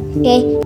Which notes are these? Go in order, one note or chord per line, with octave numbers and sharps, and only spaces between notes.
D3